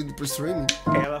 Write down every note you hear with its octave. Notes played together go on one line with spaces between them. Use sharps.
C5
E5
A#1 D#3 F4 E5 F5